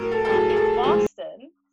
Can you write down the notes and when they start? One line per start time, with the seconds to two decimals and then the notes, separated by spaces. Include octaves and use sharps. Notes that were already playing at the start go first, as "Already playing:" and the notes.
Already playing: A2 F#3 A#4
0.12 A4
0.25 A4
0.29 A2 F#3 G#4
0.49 G#4
0.57 A4
0.83 A2 F3 G#3 G#4